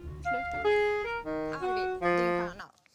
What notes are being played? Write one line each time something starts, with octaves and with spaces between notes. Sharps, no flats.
F5
G#4
A#4
D#3
F#4
F3